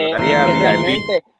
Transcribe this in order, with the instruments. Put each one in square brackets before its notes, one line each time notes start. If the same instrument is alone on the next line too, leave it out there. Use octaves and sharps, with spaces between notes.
[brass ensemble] G1 D#2 G#3 [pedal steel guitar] E3 A3 F4 [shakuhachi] A#5 [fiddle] C6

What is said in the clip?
es, es área que VIP. realmente,